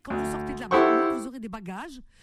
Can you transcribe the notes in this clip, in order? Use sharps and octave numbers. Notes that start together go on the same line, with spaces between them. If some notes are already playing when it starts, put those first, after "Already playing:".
D2
E4 G4 A4 C5 F#5 C#6